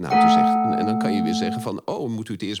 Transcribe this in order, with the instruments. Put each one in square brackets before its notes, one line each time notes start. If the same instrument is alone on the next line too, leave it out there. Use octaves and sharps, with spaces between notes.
[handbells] A3 A4 F#5